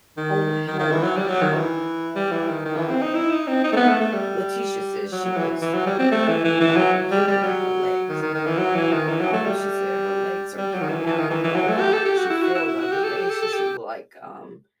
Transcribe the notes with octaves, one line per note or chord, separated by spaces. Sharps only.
D#3
D#3
D#3
E3
F#3
G3
F#3
D#3
E3
G3
E3
D#3
D#3
E3
C4
D#4
E4
D#4
C4
D#4
A3
B3
A3
A3
G3
F#3
F#3
E3
E3
F#3
G3
C4
A3
E3
E3
E3
F#3
G3
G3
F#3
D#3
D#3
D#3
E3
F#3
E3
D#3
E3
F#3
A3
G3
G3
F#3
D#3
E3
E3
D#3
E3
E3
F#3
A3
G4
A4
G4
F#4
E4
F#4
E4
E4
F#4
G4
A4
G4
A4
A4
G4